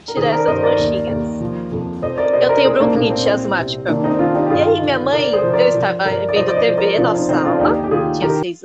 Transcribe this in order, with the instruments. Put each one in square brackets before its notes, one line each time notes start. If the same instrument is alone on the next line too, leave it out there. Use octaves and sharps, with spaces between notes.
[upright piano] A#4
D#3 G#4 C5
A#4 D5
G2 C5 D#5
A#4 D5
D#2
D#2
F3
F2
F2 C5 D#5
A#4 D5
C3 C5 D#5
A#4 D5
C2 G#4 C5
A#3 D4
A#2 A#3 D4
C4
C2 C4
C3
D#3 A#3 D4
C4 D#4
D#3 D4 F4
D#4 G4
G4
G2 F4 G#4
D3
D3 A#4 D5
G#4 C5
F3
A#4 D5
F3
G2 A#4 D5
D5
F3 C5 D#5
D5
C5 D#5
F3
A#4 D5
F3 D4 F4
C4 D#4
D3 C4 D#4
D4 F4
D#2 D#4 G4
G4
D#3 F4 G#4
D#3 G4 A#4